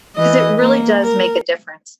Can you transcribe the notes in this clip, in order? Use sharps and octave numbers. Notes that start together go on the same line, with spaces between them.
E3 D#5
A#3 A#4
A#4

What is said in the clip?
because it really does make a difference.